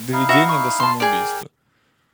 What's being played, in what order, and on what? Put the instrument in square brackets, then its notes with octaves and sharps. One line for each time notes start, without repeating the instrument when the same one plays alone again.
[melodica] D#4 E4 F5
[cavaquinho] F#4 C#5 E5
C#6
A5 C6
[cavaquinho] G#4 D5 [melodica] A#4 G5